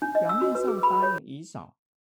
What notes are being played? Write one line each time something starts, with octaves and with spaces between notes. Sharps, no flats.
D4
D#5
E6
F#4
B4
G#4
B5
C#5